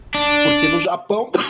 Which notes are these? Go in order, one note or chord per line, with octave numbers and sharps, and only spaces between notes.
D4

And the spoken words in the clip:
Porque no Japão